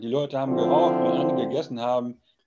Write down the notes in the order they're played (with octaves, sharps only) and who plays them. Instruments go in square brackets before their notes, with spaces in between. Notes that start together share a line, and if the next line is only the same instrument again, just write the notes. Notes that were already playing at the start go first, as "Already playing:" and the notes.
[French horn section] D3 F3 C4 E4 F4